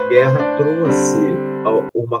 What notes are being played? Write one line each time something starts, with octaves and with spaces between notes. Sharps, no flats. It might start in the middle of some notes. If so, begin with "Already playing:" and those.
Already playing: A2 B4 C5
C5
D4 D5
D3 G3 C4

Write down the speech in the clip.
guerra trouxe uma